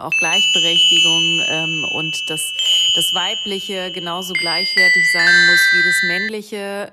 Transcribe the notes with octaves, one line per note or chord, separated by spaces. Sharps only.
E7
F#7
G7
F#7
E7
G7
F#7
C7
B6
A6
G6
A6